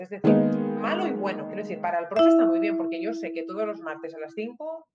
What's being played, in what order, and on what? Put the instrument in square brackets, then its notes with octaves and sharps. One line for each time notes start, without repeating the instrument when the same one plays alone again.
[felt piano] D#3 G#3 A#3 B3 D#4
[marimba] E4 E5